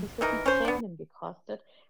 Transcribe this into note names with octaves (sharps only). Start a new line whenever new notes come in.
E3 D#4 A#4
C#4 C5
B3 D4